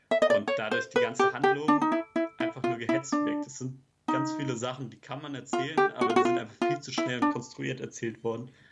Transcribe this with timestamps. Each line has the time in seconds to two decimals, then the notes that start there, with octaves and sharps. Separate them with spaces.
0.11 E5
0.22 D#5
0.30 D5
0.48 C#5
0.71 C5
0.96 B4
1.19 G4
1.43 G4
1.68 D4
1.81 D#4
1.92 E4
2.16 E4
2.40 E4
2.64 F4
2.89 E4
3.12 D4
4.08 D#4
5.53 F4
5.77 G4
6.01 F#4
6.10 F4
6.16 F#4
6.25 F4
6.62 F4
6.98 E4
7.22 D4